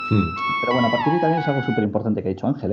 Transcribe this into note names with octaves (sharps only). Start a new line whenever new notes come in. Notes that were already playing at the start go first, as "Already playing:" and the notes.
Already playing: E6
C#6
B5
G#5
F#5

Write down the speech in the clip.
Pero bueno, a partir de ahí también es algo súper importante que ha dicho Ángel,